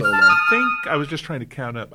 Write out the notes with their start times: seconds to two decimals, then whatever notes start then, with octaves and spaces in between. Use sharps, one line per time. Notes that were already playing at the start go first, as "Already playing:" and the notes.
0.05 F6
0.13 A5
0.22 F6
0.30 D#6